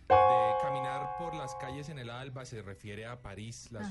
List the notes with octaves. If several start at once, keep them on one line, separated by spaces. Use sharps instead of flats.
C5 F#5 G#5 C#6